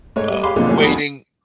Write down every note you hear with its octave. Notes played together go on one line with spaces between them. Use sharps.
G#2 A3 C#5
G3
G4 G#4 F5 B5 C6 D6
B1 F2 A#2 D3 F3 A#3
A2 E3 A3 A#3 C#4 G4
E2 F#4 A5 B5 D#6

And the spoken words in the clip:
uh, waiting